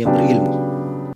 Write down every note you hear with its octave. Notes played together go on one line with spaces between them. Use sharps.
C#3 F#3 B3 D4 G4